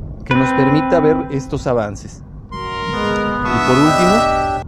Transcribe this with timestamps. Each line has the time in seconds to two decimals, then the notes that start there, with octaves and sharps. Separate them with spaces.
0.31 C4 B4
2.52 F#2 F#3 A#4 C6
2.92 G#3 B3
3.45 D4 E4 F#4 E5 A5 C#6 D#6
3.84 D2 D4 G4 C#5 D#5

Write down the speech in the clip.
que nos permita ver estos avances. Y por último,